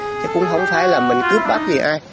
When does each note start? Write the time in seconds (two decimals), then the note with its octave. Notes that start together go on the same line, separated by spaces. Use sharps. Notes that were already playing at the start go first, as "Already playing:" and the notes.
Already playing: G#4
0.26 A4
0.42 G#4
0.58 G4
0.75 F#4
1.21 F4
1.37 E4
1.46 D4
1.53 D#4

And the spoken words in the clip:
chứ cũng không phải là mình cướp bóc gì ai.